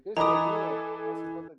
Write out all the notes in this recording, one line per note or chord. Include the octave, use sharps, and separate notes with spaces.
E3 A4 D#5 A#5 B5 D6 D#6